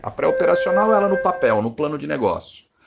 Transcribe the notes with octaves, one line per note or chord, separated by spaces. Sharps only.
C5